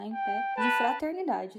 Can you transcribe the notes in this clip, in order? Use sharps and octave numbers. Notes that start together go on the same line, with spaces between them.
G5
B4 A5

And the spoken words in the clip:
tá em pé de fraternidade.